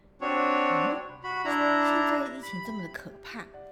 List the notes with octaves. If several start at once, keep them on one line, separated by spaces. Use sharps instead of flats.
C4 D4 F#4 C#5
F#4 B5
D4 E4 A#5
B5